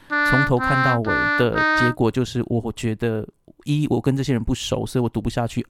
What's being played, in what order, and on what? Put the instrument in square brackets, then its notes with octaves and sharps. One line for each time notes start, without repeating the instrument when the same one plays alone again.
[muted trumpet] D4
C4
D4
D#4